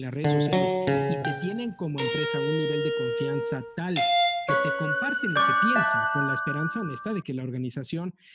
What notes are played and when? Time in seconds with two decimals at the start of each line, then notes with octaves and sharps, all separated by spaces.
0.24 D3
0.53 F#3
0.87 C#3
1.25 G5
2.00 A#4
3.97 F5
4.48 C#4 B4 C#5 F#6
5.36 C#4 D5 D6 G6
5.75 D5 E5 A5